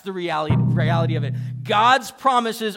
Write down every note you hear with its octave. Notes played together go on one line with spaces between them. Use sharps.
B2 D#3 F#3 G3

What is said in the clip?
the reality, reality of it. God's promises